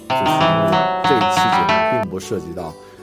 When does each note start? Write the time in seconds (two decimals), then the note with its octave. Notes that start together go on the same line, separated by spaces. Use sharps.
0.10 C3
0.26 D#3
0.40 E3
0.72 F#3
1.04 F#3
1.21 F#3
1.37 F#3
1.52 G3
1.69 A3